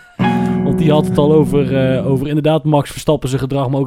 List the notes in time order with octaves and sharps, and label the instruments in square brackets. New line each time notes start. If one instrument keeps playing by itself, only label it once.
[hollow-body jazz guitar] B1 E2 B2 F#3 A#3 G#5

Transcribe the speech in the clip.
Want die had het al over, uh, over inderdaad Max Verstappen zijn gedrag, maar ook